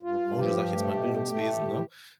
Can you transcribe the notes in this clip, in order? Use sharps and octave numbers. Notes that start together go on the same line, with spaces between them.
G2 F4
G2
F3 G4
G2
A3
B2
A3
A3
A2 G4
A2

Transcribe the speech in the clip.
Branche, sage ich jetzt mal Bildungswesen. Ne?